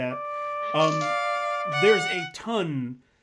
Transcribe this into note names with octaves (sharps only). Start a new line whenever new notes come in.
D5
F5
F#5